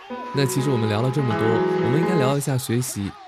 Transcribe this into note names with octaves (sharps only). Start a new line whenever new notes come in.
B3
F#3
G#3
G#3
E3
F#3
F#3
E3
G#3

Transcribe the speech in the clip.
那其实我们聊了这么多，我们应该聊一下学习。